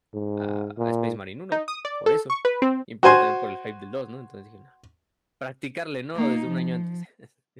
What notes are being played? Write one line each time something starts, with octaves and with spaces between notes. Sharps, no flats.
G#2
A#2
D#4
D#6
D5
A4
C#6
B4
C4
F#4 C5 G#5 C6
A#3 D#4
F3